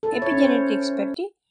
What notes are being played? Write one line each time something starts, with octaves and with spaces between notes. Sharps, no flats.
A4
E4
C#5
C#4
C5